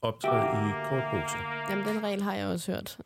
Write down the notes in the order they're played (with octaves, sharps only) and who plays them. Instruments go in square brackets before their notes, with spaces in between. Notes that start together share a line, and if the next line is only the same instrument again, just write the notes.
[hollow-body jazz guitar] D2 F#4 G4 [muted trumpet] A#3 [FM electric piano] E5 D6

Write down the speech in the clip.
optræde i kortbukser. Jamen, den regel har jeg også hørt.